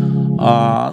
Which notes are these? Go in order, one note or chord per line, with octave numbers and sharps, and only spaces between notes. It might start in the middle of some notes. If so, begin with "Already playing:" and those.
Already playing: C#3 F3 G#3
C#3 G#3 F4